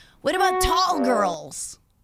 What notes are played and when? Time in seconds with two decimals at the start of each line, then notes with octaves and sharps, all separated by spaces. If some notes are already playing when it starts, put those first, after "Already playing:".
0.33 F#4
0.90 G2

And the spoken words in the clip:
What about tall girls